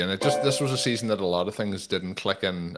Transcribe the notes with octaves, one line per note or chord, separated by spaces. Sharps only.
C5 D5 F#5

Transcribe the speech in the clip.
And it just this was a season that a lot of things didn't click in